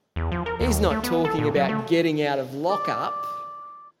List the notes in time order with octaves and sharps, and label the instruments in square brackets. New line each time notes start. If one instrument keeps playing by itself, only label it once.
[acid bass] E2
F3
A#4
D#2
A3
B3
A4
A#2
F#3
A3
[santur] D5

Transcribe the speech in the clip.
He's not talking about getting out of lockup,